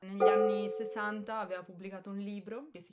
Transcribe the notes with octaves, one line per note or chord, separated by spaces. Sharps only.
A4 C5 F#5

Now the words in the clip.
negli anni 60 aveva pubblicato un libro che si